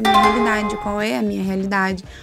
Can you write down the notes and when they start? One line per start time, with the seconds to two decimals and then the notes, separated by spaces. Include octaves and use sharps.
0.05 G4
0.14 F4
0.23 G#4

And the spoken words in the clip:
a minha realidade, qual é a minha realidade.